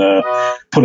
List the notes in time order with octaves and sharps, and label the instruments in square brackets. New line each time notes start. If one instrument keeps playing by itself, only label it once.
[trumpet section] F#4 B4 D#5